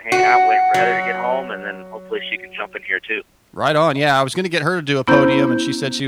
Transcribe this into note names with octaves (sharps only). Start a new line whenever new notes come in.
F#4
F#3
B3 C#4 E4 C5 A#5 G6